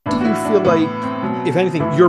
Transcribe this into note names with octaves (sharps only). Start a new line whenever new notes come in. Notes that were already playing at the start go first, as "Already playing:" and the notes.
A2 E3 D4
F#4
E4
D4
A2 E3 B3
C4
B2 F#3
A2 E3 E4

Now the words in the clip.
do you feel like if anything you're